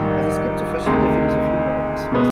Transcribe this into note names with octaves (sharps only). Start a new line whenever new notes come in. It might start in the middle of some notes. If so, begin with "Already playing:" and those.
Already playing: A#1 G#2 D#3 G3
D2 C3 D#3 G#3
B2 G#3 B3